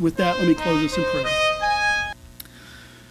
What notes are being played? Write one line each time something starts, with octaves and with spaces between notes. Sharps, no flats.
C5
D#4
C5
D#5
G#5